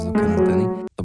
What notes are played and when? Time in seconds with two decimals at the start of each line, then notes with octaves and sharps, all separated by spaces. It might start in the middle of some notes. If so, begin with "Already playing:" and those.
Already playing: A3
0.15 G#3
0.37 F#3